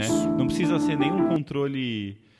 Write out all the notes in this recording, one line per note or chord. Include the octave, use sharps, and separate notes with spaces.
E2 D3 A3 E4
D4
D4
G4
C3 A3 E4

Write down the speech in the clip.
Isso. Não precisa ser nenhum controle